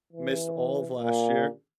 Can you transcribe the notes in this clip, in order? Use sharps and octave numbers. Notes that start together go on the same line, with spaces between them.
E3
A#2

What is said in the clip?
missed all of last year,